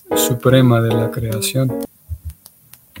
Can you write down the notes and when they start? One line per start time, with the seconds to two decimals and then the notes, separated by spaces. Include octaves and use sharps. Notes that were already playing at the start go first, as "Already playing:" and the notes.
0.11 A#3 D#4 G#4 B4
0.50 F3
0.90 A#3 D#4 G#4 B4
1.29 G3
1.69 A#3 C#4